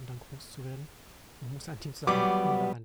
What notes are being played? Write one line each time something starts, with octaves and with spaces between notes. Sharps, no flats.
F#3 G3 B3 F#5 D6